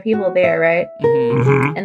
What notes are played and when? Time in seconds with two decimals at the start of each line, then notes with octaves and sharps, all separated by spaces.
0.13 F#4
0.44 E5
1.04 A#4
1.46 G#4